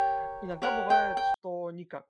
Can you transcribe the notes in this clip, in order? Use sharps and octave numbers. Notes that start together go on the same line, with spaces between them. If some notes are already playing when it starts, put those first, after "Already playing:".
Already playing: G4 A#4 C#5 G5
G4 A#4 C#5 F#5
G5
G5